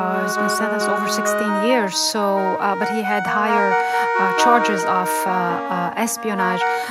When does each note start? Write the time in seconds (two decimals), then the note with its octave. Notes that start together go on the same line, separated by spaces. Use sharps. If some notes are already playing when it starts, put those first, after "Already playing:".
Already playing: G#3
0.13 F#4
0.36 G#3
0.58 G#3
0.80 F#4
1.02 G#3
1.25 D#5
1.47 D#4
1.70 D#4
1.92 D#4
2.14 D#4
2.37 A#4
2.59 A#4
2.81 F#5
3.04 F#5
3.25 A#3
3.48 A#4
3.71 F#5
3.93 A#4
4.15 F#4
4.37 D#4
4.60 A#4
4.82 D#4
5.04 A#4
5.27 A#3
5.49 C#4
5.71 A#3
5.94 A#3
6.15 A#3
6.38 A#4
6.61 F#5